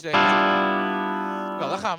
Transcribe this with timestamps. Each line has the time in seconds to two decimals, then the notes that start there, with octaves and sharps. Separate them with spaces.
0.14 G3 B3 D4 E4 F4